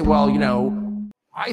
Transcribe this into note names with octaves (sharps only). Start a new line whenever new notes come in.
G#3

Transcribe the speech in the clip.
well, you know, I